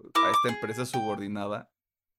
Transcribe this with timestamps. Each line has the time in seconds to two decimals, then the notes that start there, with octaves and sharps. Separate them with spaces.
0.15 E4 A#4 D6
0.34 D6
0.49 G#4
0.93 G5